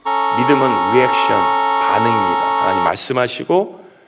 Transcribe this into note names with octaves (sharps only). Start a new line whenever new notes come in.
C#4 A4 A#5 C#6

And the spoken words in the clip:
믿음은 리액션, 반응입니다. 하나님 말씀하시고